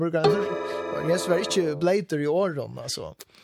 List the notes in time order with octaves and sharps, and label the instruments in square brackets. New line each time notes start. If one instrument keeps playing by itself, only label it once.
[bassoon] F2 [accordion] E4 D5 D#6 [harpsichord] G4 [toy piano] G#4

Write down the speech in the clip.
brukar så Jesus var inte blater i åren alltså